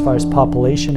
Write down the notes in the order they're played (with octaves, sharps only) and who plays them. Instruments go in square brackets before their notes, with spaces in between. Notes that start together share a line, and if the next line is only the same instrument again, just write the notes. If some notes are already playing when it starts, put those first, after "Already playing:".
Already playing: [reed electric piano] E2 D4
E3